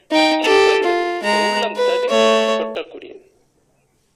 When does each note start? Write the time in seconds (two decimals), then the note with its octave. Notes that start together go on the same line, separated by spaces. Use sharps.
0.11 D#4 G5
0.43 G4 A4
0.83 F4
1.23 G#3 A#5
1.76 B4
2.09 A3 C#5